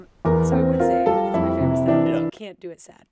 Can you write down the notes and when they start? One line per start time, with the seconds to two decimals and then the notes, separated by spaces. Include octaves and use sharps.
0.25 E2 A#4
0.52 C4
0.79 F4 A#4
1.06 G3 A4
1.34 F2 E4
1.61 C3
1.87 E3 D4